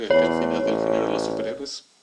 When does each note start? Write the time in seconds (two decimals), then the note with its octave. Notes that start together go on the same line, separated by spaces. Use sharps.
0.11 E2 C#5
0.63 A1